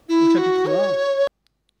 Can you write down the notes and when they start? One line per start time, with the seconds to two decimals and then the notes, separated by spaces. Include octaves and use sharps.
0.09 E4
0.37 F#4
0.66 C#5